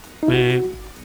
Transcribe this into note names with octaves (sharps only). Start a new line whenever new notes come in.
D#4
E4
F#4